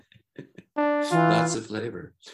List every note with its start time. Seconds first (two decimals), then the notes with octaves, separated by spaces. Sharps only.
0.77 D4
1.12 E3 F4